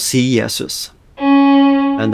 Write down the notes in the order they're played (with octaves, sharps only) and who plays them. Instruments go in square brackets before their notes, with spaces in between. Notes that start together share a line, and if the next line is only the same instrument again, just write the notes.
[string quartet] C#4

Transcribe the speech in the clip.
sier Jesus. Men